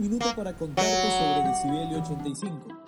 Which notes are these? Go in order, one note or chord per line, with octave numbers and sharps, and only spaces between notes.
A#3
F#3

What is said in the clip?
minuto para contarte sobre Decibelio 85,